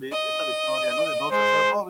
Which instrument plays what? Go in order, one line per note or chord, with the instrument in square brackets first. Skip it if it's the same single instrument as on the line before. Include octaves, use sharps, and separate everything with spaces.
[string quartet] D#5
[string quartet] G#3 [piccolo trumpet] C5